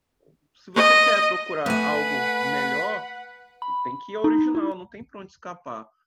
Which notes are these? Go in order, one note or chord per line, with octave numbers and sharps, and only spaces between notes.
D#5
A3 B4 F#5 G#5
B5
D#4
E4